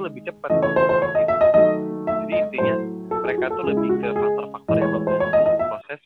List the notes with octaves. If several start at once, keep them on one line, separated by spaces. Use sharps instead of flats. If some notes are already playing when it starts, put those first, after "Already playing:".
Already playing: D#3 G#3
C#3 E3 A3 D#5
C#5
C5
C5
C#5
D#5
E5
D#5
D#3 F#3 A3 D#5
E5
D#5
A2 F#3 A3 C5
A4
G#4
F#4
A4
C#3 G#3 G#4
E4
F#4
G#4
G#4
A2 E3 G#3 D#5
C#5
C#5
C5
C#5
D#5
D#5
E5